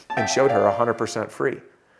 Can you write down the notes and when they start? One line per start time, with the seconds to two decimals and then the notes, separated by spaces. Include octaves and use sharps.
0.10 A5
0.17 E5 G5
0.49 D5 F5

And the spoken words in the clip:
and showed her 100% free.